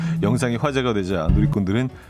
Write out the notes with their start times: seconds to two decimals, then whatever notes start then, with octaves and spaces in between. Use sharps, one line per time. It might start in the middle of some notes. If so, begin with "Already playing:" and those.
Already playing: E3
1.29 D3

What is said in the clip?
영상이 화제가 되자 누리꾼들은